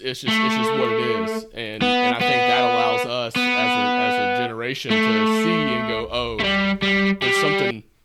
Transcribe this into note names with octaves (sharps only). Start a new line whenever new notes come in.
A3
B3
B3
B3
A3
A3
G3
G3
G3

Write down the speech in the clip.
it's just it's just what it is. And and i think that allows us as a as a generation to see and go oh there's something